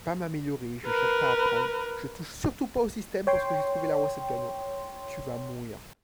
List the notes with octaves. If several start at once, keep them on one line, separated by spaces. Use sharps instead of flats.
A#4 B4
C#5 G5 C6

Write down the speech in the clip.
pas m'améliorer, je ne cherche pas à apprendre, je touche surtout pas au système parce que j'ai trouvé la recette gagnante, tu vas mourir.